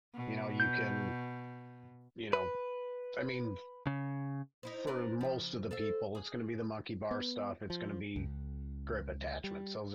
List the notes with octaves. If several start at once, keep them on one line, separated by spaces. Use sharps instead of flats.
B2
G6
B4
C#3
D#4 E4 C5
D4 A#4 B4
C#3 F3
A4 C5 E5
G#4
B3
F3
C#2
G3